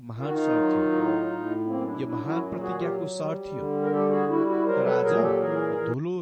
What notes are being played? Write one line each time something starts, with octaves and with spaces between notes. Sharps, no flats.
D#3 F4
F#4
D#4 F4
F#3
A2
A2
F#2 A#3 C4
D4 E4
F#3 D4 E4
E4 F#4
A#2
F#4 G#4
F#3 F4 G4
G3
D3
A#4
G3 G4 A4
F#4 G#4
G3 E4 F#4
E4 F#4
F#3 A#4 C5
A4 B4
A#2 G#4 A#4
G4 A4
E3 G#4 A#4
E3